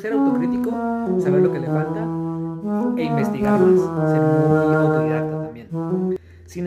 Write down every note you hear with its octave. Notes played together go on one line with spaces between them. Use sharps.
C#4
B3
A#3
F#3
E3
F#3
E3
D#3
E3
G#3
B3
A#3
G#3
G#3
F#3
E3
D#3
E3
F#3